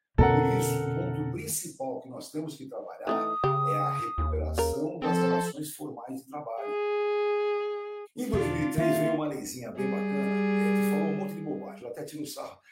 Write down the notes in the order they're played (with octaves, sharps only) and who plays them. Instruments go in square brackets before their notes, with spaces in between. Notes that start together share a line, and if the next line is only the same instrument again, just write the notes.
[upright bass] F2 D3 [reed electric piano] B2 C#4 [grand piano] A4 A#4 F#5
[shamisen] E3 A3 D#4 [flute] D#6
[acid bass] C#3 [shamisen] G4
[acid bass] D#2
[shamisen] C#3 A#4
[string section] F3 A4 [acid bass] C4 [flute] C5
[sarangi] G#4
[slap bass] E2 B2 D3 [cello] D4 F4
[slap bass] D#3 C#4 [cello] A#3 F4 [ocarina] E5
[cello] G3 G#4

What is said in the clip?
Por isso, o ponto principal que nós temos que trabalhar é a recuperação das relações formais de trabalho. Em 2003 veio uma leizinha bem bacana é, que falou um monte de bobagem. Eu até tiro o sarro.